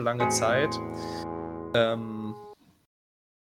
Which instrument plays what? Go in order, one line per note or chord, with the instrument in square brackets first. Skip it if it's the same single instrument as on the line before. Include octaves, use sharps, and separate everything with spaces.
[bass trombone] E2 [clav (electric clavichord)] A2 C4 [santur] G#3 [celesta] F#4 B6 C#7